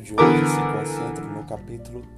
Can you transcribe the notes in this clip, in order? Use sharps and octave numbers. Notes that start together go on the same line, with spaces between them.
D3 E3 B3 A#4 D6